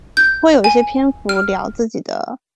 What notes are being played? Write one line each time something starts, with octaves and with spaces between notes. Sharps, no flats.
G6
G#5
F6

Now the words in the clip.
会有一些篇幅聊自己的